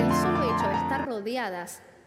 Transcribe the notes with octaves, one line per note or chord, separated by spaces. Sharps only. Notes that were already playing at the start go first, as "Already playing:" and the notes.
Already playing: F2 D3 A3
C6
D6
D6
C6
A#5
A#5